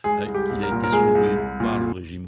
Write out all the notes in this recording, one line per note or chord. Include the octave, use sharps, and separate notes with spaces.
G#3 G#4
C2
G4
C2
A#4
A#2
A#4
G#3 G#4
C2
C2
A#2